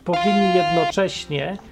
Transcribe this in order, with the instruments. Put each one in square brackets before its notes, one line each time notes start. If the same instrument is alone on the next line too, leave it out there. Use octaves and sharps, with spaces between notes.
[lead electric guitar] F4 F5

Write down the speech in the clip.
powinni jednocześnie